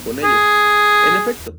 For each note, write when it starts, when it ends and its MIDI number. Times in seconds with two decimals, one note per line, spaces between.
0.24 1.31 68